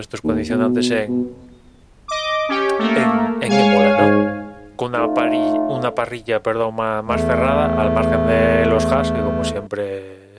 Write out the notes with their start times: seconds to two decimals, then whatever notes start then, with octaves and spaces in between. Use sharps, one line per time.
0.24 D#2
0.49 B2
1.08 B2
2.08 D#5 D6
2.49 C#4 G4
2.79 A3 A#3
3.48 G#3 C#5 F5 G#5
3.97 G#2
4.95 A3 C#4 D#4 F4
7.06 E2 A3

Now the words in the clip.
estos condicionantes en, en, en Imola, ¿no? Con una, parilla, una parrilla perdón, más, más, cerrada, al margen de los Haas, que como siempre